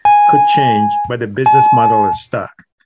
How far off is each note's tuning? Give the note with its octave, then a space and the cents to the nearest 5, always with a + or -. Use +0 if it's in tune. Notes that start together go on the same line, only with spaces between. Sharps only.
G#5 -5
G#5 +45